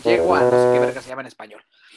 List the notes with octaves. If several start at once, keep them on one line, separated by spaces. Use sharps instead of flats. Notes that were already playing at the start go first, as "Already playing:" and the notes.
A#2
E2
F#2
B2
B2